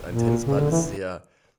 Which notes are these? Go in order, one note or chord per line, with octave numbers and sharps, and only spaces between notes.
A#2
C#3
D3
E3